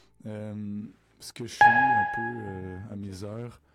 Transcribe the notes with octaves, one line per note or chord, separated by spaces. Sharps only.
G#5